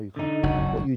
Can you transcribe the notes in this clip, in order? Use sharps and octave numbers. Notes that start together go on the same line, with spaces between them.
D3 D#4
F#1 F#4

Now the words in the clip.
you can't. What you